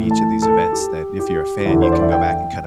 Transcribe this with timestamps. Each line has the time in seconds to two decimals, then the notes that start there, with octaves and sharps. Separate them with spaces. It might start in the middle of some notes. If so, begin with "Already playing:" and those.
Already playing: A2 E3
0.11 A5
0.42 A4
0.73 G4
1.19 G4
1.60 G4
1.66 E2 D3 E4
1.82 C5
1.92 D5
2.02 E5
2.12 G5